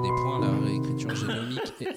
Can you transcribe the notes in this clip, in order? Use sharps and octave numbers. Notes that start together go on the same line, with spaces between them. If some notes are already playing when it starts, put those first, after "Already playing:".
Already playing: B2 B5
C6
C3 D#3